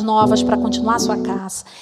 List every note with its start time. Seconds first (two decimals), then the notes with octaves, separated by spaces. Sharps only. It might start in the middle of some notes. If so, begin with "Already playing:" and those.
0.21 E2 B2 G3 B3
0.94 B2 F#3 A3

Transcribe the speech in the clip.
novas para continuar sua caça,